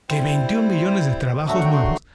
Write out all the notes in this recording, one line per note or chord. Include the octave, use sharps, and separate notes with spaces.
G3 C4 E4 C5
F#3 A3 D4 F#4 E5
F#5
G5
C6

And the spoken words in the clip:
que 21 millones de trabajos nuevos